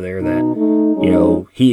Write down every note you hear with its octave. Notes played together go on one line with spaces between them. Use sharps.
B2 D#4
A3 D#4
F#3 G#3 C#4 D#4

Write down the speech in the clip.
there that you know he